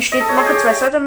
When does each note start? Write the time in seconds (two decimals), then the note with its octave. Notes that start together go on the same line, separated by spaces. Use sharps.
0.12 D#5
0.20 A4
0.29 C#5
0.38 G#4
0.46 G4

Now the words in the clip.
steht, mache zwei Seiten,